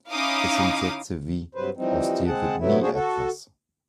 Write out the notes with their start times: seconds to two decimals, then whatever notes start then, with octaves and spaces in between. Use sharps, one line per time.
0.11 C#4 D#4 E4 F5 D6 D#6
1.55 G2 C3 F#3 B4 C5
1.77 E3 F3 G3 C4 D#4
2.27 G#3 C4 G#4 F#5 A5
2.59 G2 C3 F#3 A3 B3 E4
2.81 A#3 D4 F#4 G#4 C5
2.94 F#4 A4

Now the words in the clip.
Es sind Sätze wie aus dir wird nie etwas,